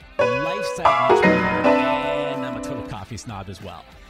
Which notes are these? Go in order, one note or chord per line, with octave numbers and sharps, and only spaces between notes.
B4 C#5
E5 F5 G#5 B5 C#6 D6
F#4 G#4 A#4
F1 F#3 D#4 B4 A#6 C7
C4 D4 B4 E5 A5